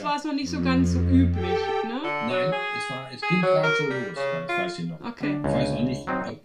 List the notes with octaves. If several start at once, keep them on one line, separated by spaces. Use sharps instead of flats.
F2
G4 A4 G5
D3
F#3
G#4
G#4
F#3
A#4
G3
C#3
F4
D2 D4
C#2
F#3 C4 D#4